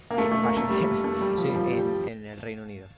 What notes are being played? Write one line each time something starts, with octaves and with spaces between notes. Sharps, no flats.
A#3
A3
A3
A#3
A3
G3
A3
G3
F3
G3
F3
G3